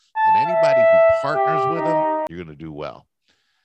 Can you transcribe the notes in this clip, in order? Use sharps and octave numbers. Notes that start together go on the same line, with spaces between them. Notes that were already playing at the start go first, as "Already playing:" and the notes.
A5
E5
G4
D#4